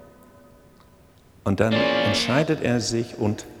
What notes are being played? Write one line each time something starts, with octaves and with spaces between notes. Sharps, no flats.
E2 A#2 A#3 C#4 C5 D5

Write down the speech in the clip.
Und dann entscheidet er sich und